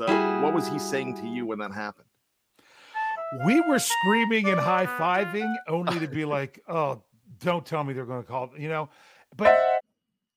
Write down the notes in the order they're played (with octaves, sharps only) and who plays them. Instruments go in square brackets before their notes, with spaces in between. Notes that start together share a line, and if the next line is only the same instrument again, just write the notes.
[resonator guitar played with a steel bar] G3 E4 F#4 G#4
[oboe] A5
E5
F5
A#5
D5
B3
F4
F#5
[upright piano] C5 E5 F#5 [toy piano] D#5